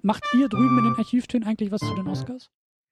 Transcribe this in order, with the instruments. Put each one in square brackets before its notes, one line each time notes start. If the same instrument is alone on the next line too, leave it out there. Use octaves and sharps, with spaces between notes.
[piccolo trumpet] D5
[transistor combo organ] C3 [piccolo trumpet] D6
[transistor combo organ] A2 D3 [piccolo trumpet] C6
[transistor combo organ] D3
C3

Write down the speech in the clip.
Macht ihr drüben in den Archivtönen eigentlich was zu den Oscars?